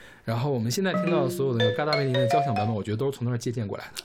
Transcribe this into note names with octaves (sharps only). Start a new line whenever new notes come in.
F#3
F4
B4
E5
C#5
F5
F#5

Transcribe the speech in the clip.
然后我们现在听到的所有的那个嘎达梅林的交响版本，我觉得都是从那儿借鉴过来的。